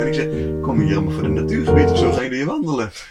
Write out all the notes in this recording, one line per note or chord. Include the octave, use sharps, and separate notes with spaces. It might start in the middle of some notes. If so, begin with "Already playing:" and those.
Already playing: D#3 A#4 D5
D#2
D#3
D#2
F1 F#4 A#4
F4 G#4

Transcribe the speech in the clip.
En ik zeg, kom hier allemaal voor de natuurgebied of zo. Gaan jullie hier wandelen?